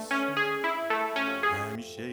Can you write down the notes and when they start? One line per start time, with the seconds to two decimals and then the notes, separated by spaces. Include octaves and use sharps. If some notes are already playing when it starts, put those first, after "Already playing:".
Already playing: A3
0.11 C#4
0.37 G#4
0.64 E4
0.90 A3
1.16 C#4
1.43 G#4